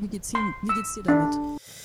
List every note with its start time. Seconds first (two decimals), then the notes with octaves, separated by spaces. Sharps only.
0.35 C6
0.69 E6
1.08 D4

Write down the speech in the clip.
Wie geht's, wie geht's dir damit?